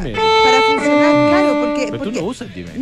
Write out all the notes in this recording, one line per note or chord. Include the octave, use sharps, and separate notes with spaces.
A4
D4